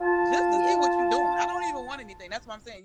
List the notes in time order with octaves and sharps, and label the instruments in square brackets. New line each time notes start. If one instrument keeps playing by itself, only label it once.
[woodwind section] F4 A5